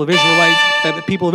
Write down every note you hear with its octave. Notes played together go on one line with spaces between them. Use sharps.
D5 A5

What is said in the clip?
of Israelite, uh, people of